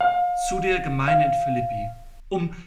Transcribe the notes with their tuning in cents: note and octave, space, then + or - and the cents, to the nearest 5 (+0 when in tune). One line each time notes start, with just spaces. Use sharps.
F5 +30
F5 -15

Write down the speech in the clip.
zu der Gemeinde in Philippi, um